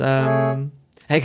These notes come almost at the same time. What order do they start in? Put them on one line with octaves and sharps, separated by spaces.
A3 G#4 C#5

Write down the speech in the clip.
ehm, ik